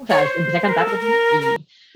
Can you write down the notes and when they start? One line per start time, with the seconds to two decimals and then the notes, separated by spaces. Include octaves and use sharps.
0.10 C#5
0.19 C5
0.60 C5
0.69 A#4
0.78 A4
0.87 A#4
1.00 A#4
1.41 A#4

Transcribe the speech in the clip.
O sea, empecé a cantar, pues, ¿no? Y,